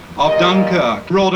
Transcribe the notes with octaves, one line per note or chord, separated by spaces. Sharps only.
A#2 G3 A#3 D#5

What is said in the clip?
of Dunkirk brought